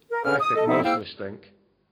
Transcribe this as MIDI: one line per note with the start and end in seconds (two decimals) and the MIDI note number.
0.11 0.23 70
0.24 0.36 49
0.24 0.36 61
0.24 0.36 69
0.24 0.36 71
0.24 0.36 89
0.40 0.55 87
0.56 0.67 69
0.56 0.67 75
0.68 0.81 50
0.68 0.81 53
0.68 0.81 59
0.68 0.81 60
0.68 0.81 63
0.68 0.81 64
0.84 0.93 44
0.84 0.93 58
0.84 0.93 64
0.84 0.93 77
0.84 0.93 79
0.84 0.93 88